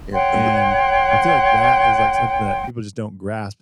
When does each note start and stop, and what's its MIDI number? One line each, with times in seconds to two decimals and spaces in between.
0.13 2.63 73
0.13 2.63 78
0.13 2.63 79
0.13 2.63 84